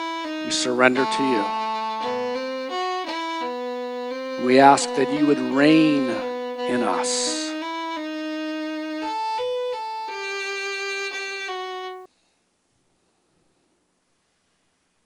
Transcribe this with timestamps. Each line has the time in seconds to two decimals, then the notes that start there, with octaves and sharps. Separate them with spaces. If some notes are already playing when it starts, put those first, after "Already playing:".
Already playing: E4
0.24 D#4
0.94 A3
2.00 B3
2.35 C4
2.70 F#4
3.05 E4
3.41 B3
4.11 C4
4.80 B3
5.16 D#4
5.50 C4
6.21 B3
6.56 B3
6.92 B3
7.27 D#4
7.62 E4
7.96 D#4
9.02 A4
9.38 B4
9.73 A4
10.08 G4
11.12 G4
11.48 F#4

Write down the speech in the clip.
we surrender to you. We ask that you would reign in us.